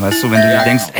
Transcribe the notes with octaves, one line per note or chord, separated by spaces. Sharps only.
E4
E5 G6 A#6
G5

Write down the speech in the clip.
weißt du, wenn du Mhm. Ja, dir denkst, genau.